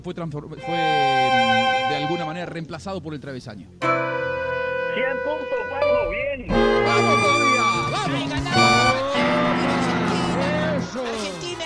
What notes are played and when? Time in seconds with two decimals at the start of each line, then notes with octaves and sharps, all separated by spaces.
0.63 C5 G5
3.82 C3 E4 B4 C5 D5
5.82 D5
6.51 A#2 G#4 C5
6.88 D6
7.25 A#2
8.03 C#3
8.52 A#2 F#5 D6
9.14 F2 B2 B3